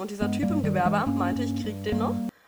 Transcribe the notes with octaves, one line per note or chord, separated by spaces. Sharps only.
G2 G#3 B3
G3 A#3
G2
D#3 G3
G2
E3 G#3
G2 A#3 C#4
G2
G2
G2 G3 A#3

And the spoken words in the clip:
Und dieser Typ im Gewerbeamt meinte, ich krieg den noch